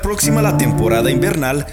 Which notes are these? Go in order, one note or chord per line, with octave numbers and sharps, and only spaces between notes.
D3
D#2
F3
D3